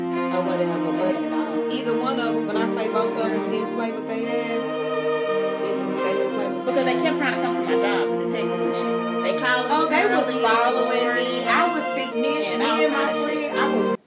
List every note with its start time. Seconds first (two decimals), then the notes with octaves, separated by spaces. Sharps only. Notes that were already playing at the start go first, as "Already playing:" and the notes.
Already playing: F3 C4
0.13 F4
0.47 D#4
1.15 D#3 A#3
1.84 D#4
2.18 D#4
2.52 D#3 G3 A#3 D#4 G4
2.87 F4 A#4
3.21 D#4 G4
3.56 F4
3.90 D#3 C4 D#4
4.24 A#4 D#5
5.27 D#3 G3 C4
5.96 G4 C5
6.30 F4
6.64 F3 C4
7.33 F4
7.68 F4 A#4
8.02 F3 A#3
8.36 A#4 D#5
9.39 D#3 C4
10.07 A#4 D#5
10.76 F3 A#3
11.45 C5 F5
11.80 C5 F5
12.14 D#3 A#3 A#4 D#5
12.48 A#4 D#5
13.50 D#3 G3 A#3 G4 C5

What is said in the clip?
or whatever. They but had it all. either one of them, when I say both You of them me? didn't play with their ass, didn't they didn't play with because they their kept trying to come to my job, the detectives and shit. They calling me. Oh, they was early in the following me. I was sit me, and me and my friend. shit. I would.